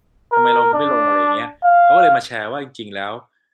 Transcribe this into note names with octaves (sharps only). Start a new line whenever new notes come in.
A#4
D4
F5